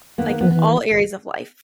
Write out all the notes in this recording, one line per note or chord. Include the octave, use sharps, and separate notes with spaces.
D#3 A#3 B3
B3
B3
B3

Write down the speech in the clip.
like Mhm. all areas of life.